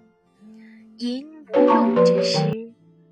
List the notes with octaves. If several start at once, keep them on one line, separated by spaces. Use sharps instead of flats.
B3 D4 F#4 B4 C#5
A#3 A5 A#5 C#6 D6
A#3 G4
F3 B4 D5 C6
G4 C#5
D#3 F#3 G5